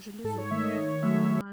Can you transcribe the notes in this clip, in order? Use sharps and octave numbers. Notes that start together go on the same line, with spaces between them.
G#2 A4
C#5
D#3 A3 E5
D#5
D#3 C#5
F#3 A3 E5